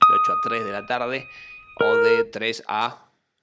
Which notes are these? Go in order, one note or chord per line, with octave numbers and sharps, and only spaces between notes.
D#6
A#4